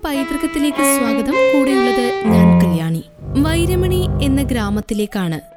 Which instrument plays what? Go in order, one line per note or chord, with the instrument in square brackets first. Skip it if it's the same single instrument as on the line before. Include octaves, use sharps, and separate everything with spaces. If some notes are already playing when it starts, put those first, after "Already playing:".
[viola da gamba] E4
C#4
C5
G4
F2
[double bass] G1 C2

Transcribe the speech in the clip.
പൈതൃകത്തിലേക്ക് സ്വാഗതം. കൂടെയുള്ളത് ഞാൻ കല്യാണി. വൈരമണി എന്ന ഗ്രാമത്തിലേക്കാണ്